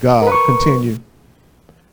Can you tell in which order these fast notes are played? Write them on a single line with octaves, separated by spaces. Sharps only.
A#4 B4 C#6